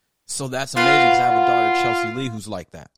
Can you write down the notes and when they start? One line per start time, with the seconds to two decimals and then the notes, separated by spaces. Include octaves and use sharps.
0.76 F4 F#4 B4 F5
1.29 F4